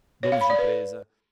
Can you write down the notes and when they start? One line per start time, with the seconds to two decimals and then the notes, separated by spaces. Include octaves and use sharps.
0.23 C#5
0.32 F5
0.41 B5
0.50 D5
0.59 B4